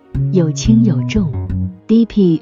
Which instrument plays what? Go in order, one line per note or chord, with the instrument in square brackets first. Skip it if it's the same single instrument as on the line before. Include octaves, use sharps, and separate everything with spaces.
[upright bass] C#3
B2
A2
F#2
F#2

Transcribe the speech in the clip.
有轻有重。D.P.